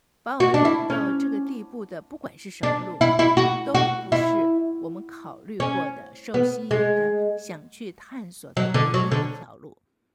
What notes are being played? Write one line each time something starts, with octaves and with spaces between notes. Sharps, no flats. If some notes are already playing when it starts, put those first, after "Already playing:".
F#4
D4
E4
C#4
D4
E4
E4
F#4
F#4
E4
C#4
B3
G#3
F#3
D3
F#3
D3